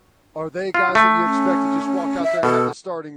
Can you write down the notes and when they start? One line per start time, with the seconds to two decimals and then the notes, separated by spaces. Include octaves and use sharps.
0.74 F4
0.95 A3
1.25 C#4
2.23 E5
2.43 B2 A4